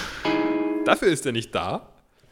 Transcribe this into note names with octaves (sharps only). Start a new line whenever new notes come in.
D#4 E4 G#4 D#5 G#5 B5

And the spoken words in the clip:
Dafür ist er nicht da.